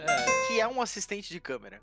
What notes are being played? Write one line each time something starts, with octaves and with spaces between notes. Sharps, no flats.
F5
F#5
C5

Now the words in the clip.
É. o que, que é um assistente de câmera.